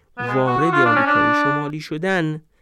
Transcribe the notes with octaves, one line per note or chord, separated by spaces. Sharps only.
B3
G#3
F#4
F#4
F4
D4
C#4
D4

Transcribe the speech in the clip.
وارد آمریکای شمالی شدن